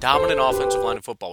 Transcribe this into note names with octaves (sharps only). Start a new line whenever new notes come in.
A4 C5
G4 B4